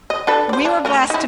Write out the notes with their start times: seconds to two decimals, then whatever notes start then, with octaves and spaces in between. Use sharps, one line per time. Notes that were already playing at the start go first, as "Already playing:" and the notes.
0.10 D#5
0.27 D4 A4 B4
0.49 C5 D5
0.65 D4
0.85 A3 A#4
1.10 D#4 E4